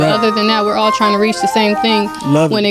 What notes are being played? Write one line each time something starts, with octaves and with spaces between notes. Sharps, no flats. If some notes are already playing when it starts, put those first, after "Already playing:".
Already playing: F4
A#4 D#6
G4
D4
D4
C5 C6
F4 C6
F4 D#5
F5
C5
G5
A#4 A5
D#5
D#4
G5
D#4 A5
D#4 A#5
D4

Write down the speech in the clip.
right. But other than that, we're all trying to reach the same thing Love when it.